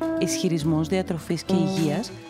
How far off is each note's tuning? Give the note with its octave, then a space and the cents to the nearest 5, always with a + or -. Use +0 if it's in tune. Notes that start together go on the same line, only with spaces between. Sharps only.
E4 -25
C#4 +40
G3 -45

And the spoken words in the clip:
ισχυρισμός διατροφής και υγείας